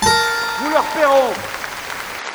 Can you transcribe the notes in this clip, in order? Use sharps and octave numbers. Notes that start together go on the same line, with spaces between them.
A#4 A5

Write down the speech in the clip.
Nous leur paierons.